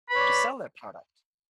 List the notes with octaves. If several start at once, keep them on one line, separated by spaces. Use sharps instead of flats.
B4 C#5 D5 B5